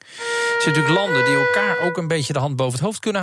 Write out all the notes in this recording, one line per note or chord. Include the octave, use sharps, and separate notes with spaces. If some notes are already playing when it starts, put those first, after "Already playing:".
A#4
B4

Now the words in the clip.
Het zijn natuurlijk landen die elkaar ook een beetje de hand boven het hoofd kunnen